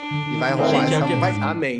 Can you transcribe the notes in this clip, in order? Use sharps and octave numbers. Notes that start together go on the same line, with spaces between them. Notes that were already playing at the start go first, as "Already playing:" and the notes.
Already playing: D4
D3
D3
D#3
D#3
D#3 C4
D3
D#3
C3 D4
A#2
G#2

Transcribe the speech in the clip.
e vai rolar Gente, é essa o que vai, música. Amém.